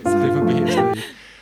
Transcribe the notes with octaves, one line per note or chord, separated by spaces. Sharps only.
G2 F4
F3 A3
G4